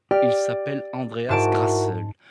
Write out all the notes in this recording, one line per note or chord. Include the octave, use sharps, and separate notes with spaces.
G4 D5 F6
G#2 E4 F#4 A#4 A5 D7